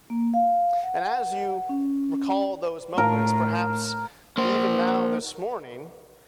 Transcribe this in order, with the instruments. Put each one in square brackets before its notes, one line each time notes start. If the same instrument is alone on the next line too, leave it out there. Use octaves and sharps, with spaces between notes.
[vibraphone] A#3
F5
F#5
F#5
C#4
[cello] A2 [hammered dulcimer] A#4
[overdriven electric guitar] A#3 C5